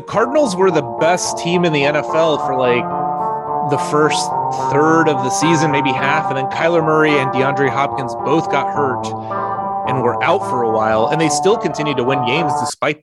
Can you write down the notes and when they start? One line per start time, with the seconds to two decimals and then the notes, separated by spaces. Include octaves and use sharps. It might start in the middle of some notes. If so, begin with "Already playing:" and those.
Already playing: A#4
0.14 A#2
0.42 F3
0.70 A#2
0.98 A3
1.25 A#2
1.53 F3
1.81 A#2
2.09 A3 C5
2.22 C5
2.27 D5
2.36 D3 D#5
2.45 F5
2.63 F3 D#5
2.78 F5
2.91 D3 D#5
3.20 A3
3.47 D3
3.75 F3 D#5
3.93 C5
4.02 D3
4.12 A#4
4.31 C3
4.59 C3
4.86 G3
5.14 G3
5.42 C3 C5
5.70 C3
5.97 G3
6.25 G3
6.52 A#2
6.81 A#2
7.08 G3 D5
7.35 G3
7.64 A#2
7.92 A#2
8.19 G3
8.47 G3
8.75 A2
9.02 A2
9.30 G3 D5
9.38 C5
9.45 D5
9.58 G3
9.85 A2
10.13 A2
10.41 G3
10.69 G3
10.96 D3
11.24 D3
11.52 A3 F5
11.71 D#5
11.80 A3
11.89 D#5
12.07 D3 D#5
12.21 D#5
12.35 D3 A#4
12.49 A4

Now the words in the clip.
Cardinals were the best team in the NFL for like the first third of the season, maybe half. And then Kyler Murray and DeAndre Hopkins both got hurt and were out for a while. And they still continued to win games despite